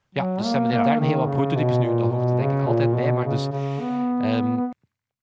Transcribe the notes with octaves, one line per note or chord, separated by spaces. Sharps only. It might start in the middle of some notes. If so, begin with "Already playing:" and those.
F#3
A#3
A#3
D#3
C#3
B2
A#2
B2
C#3
A#2
B2
C#3
C#3
B3
B3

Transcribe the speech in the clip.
Ja, dus ze hebben intern heel wat prototypes nu. Dat hoort er denk ik altijd bij. Maar dus... Um,